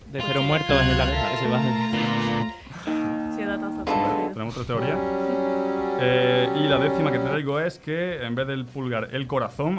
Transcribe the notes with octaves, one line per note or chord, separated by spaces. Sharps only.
F4
C#2 C3 F#3 F#6 G#6
A4 A#4 E5 F5 A5
A3 F4 A#5
A#2 D3 B3
D#2 D#3 D#4
D3 G#3 B3 F4 G#4 A4
F#3 G3 C#4